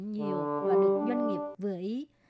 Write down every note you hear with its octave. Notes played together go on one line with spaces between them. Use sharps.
D3
G3
D4